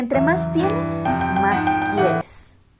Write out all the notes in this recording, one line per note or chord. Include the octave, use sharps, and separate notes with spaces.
E2 C#3 F#3 E5
G2 E3
F2 C3 F3 G5
G5
G5
G#2 F3 F#5
G5
G5
A2 E3 F#5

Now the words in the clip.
entre más tienes, más quieres.